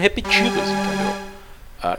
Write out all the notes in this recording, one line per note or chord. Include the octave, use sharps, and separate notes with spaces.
G3 G#5